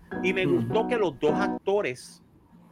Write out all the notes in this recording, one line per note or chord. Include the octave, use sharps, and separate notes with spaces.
F#3 B3 D#4 G#6
F#3 B3 D#4
F#3 B3 D#4